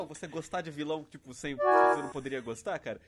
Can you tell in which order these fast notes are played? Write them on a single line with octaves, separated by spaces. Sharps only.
D5 F#4 G#5 E4 A#4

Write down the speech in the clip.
Não. Você gostar de vilão, tipo, sem, você não poderia gostar, cara?